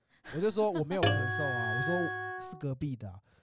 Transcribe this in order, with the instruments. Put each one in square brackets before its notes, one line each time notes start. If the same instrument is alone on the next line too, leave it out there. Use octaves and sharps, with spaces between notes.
[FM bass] G#2 [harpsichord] D4 F4 [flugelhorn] F#4 [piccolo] G#6